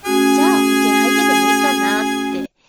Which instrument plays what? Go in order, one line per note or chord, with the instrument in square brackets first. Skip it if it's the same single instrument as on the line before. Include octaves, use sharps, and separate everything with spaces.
[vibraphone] A3 C#4 F#4 [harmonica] G#4 G#5